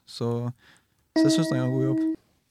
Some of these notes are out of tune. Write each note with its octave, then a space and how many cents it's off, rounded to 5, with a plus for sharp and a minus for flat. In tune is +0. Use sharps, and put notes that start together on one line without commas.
D#4 +45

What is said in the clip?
Så, så jeg syns han gjør en god jobb.